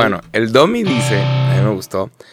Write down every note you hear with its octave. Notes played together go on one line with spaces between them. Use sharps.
C3 D5 A5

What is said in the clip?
Bueno, el Domi dice, a mí me gustó,